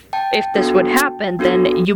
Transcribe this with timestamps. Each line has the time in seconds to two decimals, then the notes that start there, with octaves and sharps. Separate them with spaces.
0.13 G5 A5
0.55 B3 D4 F#4 A4
1.39 B3 D4 F#4 A4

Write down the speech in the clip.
if this would happen, then you